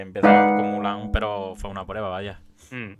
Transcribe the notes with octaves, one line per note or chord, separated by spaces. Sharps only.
G#3 D#4 B4 D5 F5 F#5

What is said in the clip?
empezaron con Mulan, pero fue una prueba, vaya. Mm.